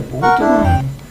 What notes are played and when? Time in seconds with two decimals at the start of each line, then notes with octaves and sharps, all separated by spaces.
0.22 A#4 F#5 C#6
0.40 D4 E4
0.65 F2 G5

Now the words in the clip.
puta, não,